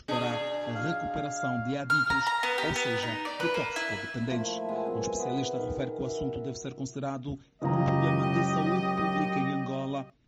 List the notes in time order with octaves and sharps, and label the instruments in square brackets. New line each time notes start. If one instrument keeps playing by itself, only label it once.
[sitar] B2 D4 G#4
[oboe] F5
[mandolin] F6
A#5
A#5
B3
G4
B3
D#4
D5
B4
A#3
E4
[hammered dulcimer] F3 A3 A#3 E4
G#3 B3 E5 G#5
F#3 C4
B3
D#3 A#4
F#4 E5
[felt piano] F#1 C#2 A#5 [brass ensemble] F#3 G4 D#5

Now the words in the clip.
para a recuperação de aditos, ou seja, de toxicodependentes. O especialista refere que o assunto deve ser considerado como um problema de saúde pública em Angola,